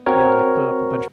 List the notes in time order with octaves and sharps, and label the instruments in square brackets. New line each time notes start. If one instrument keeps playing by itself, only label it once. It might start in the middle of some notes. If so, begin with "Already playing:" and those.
[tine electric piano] C4 F#4 A#4 C#5